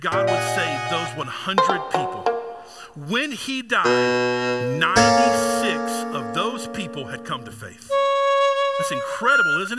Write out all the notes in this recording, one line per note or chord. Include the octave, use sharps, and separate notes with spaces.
A#2 G4
D#5 F#5 G#5
C5
G4
F#3
A#3
B2
A#3 C#4 A4 F5 G#5
C#5
F6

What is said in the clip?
God would save those 100 people. When he died, 96 of those people had come to faith. That's incredible, isn't